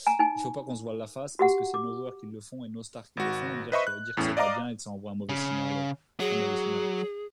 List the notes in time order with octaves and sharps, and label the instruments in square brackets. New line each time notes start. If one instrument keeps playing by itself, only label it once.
[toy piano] G#5 A#5
D#4 G#5
F#4 G4 F#5
D6
[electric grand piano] G#1 F#4
B4 C5 D#5 E5 B5 C#6
F#6
E2 A2 C#4
D5 D#5 F5 A#5 D6
[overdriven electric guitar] C#3
[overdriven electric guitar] F#3 [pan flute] G#4